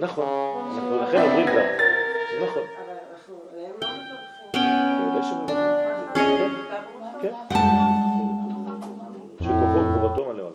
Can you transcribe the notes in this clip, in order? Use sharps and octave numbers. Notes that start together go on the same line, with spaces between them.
C#3
B3
B3 C4 D4 E5
C3 G#6 A#6
A#4 A6
A#4
G5
B3 C#4 G5
D4
C#4 G#4 C#5 D#5
G3 G#3 F#5 G5 A5
F2 A2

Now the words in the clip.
נכון, אנחנו לכן אומרים גם. נכון. אבל אנחנו עליהם לא מברכים. בוודאי שמברכים. כן. כן, כן, שכוחו גבורתו מלא עולם.